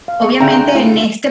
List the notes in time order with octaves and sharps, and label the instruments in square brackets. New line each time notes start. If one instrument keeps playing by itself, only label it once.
[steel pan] F5
[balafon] B3 G#4 [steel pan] C#6
[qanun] D3 [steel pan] G#4 G5 A#5 [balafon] E5 F5 C6
[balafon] A3 [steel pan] E4 [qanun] F4 A4 F5